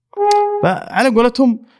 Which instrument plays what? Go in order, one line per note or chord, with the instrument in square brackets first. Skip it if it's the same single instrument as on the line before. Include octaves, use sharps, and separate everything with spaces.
[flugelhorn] G#4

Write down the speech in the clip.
فعلى قولتهم